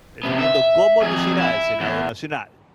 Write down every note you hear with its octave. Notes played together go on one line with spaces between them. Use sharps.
C3 B3
E5
F2 G#4
E4
E2